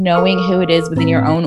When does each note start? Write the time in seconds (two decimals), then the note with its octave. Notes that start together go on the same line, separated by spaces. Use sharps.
0.15 A4 A#4 F5 C#6 D#6 F6
0.96 A2 C4 B4 A#5 E6 B6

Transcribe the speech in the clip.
knowing who it is within your own